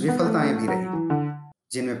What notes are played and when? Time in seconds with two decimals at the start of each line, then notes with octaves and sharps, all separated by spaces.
0.08 B3
0.26 A3
0.42 A3
0.68 F#3
0.93 E3
1.10 D3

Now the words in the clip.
विफलताएँ भी रही, जिनमें